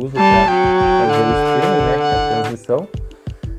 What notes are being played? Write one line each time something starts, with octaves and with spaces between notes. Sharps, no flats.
G3 A5
F#3 G5
G5
D3 F#5
F#5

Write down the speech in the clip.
uso para fazer o streaming, né? Que é a transmissão.